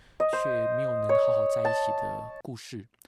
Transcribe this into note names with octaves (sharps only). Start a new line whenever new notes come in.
D#5
C5
C#5
A5